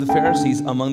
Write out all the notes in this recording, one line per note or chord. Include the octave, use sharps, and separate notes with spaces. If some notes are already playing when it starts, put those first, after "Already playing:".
Already playing: C#4
A3 G5
G5
D3